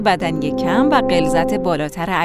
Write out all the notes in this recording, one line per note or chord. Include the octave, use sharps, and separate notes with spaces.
C#2 C4